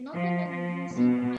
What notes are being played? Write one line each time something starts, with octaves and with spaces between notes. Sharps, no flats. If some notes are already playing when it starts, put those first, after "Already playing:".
F3
F3
B2